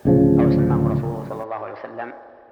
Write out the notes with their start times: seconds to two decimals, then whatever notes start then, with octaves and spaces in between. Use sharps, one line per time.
0.05 D1 C#3 F3